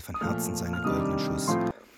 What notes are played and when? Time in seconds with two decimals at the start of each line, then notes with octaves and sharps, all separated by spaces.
0.14 D#6
0.21 A#2 F3 A3 F6
0.73 F6
0.84 C3 D#3 G3 D4 D#6
1.00 D6
1.48 A2 F3 C4 F4 C6